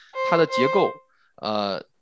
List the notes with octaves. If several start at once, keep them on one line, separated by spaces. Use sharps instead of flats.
C5
C5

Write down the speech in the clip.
它的结构呃